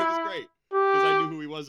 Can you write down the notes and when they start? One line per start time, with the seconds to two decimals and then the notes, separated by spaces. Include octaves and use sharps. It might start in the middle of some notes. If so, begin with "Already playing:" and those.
Already playing: E4
0.73 G4